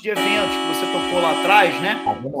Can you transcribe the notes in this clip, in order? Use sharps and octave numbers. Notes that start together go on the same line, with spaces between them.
C#4 E4 F#4 D5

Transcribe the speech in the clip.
de eventos que você tocou lá atrás, né? Ah, vamos